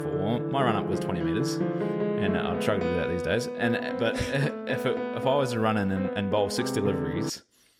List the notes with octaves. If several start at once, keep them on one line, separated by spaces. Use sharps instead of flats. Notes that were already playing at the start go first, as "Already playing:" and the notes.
Already playing: D3 E3
D3
E3
G#3
F3
F3
E3
D3
F3
G#3
G#3
A3
B3
B3
B3
B3
C4
B3
A3
B3
B3
B3
C4
B3
G#3
C3
D3
E3